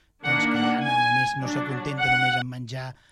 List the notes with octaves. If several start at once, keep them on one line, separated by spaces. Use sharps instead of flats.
D#3 A#3 D4 F#5
F#5
G#5
F#3 D4
F#5